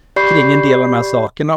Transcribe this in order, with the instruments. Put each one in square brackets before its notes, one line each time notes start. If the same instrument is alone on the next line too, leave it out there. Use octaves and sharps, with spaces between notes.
[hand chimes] G4 D5 B5 C#6 G6 C7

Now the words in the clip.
kring en del av de här sakerna.